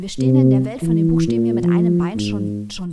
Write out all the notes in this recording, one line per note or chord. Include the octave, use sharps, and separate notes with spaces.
C3
E3
A#2
F3
G#2